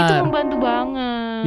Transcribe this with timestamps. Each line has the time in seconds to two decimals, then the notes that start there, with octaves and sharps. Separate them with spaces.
0.14 D4 D#4 F4 F#4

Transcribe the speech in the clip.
Itu membantu banget.